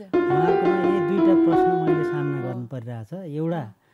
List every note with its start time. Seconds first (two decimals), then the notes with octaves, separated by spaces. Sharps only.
0.14 F4
0.30 F#4
0.48 G4
0.65 F4
0.84 F4
1.17 E4
1.52 F#4
1.87 F4